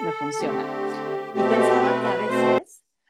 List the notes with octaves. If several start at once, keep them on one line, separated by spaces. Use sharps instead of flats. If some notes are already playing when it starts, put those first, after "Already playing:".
Already playing: A4
D3 A3 C4 G4
B2 A3 C4 G4
A4
G4
B4
B4
B2 A3 C4 C5